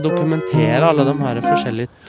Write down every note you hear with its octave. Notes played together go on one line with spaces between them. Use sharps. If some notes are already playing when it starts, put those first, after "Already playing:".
Already playing: C#5
F3 A#4
F#4
D#3 D#4
G#4
C#4
G#3
C#4 F4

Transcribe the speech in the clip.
dokumentere alle de her forskjellige